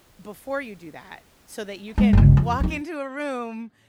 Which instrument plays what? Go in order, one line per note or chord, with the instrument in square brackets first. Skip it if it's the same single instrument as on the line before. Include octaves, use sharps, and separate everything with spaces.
[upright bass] G#3
G1 C#2
F2
F2 D#4